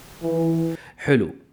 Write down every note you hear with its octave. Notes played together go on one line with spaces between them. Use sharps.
E3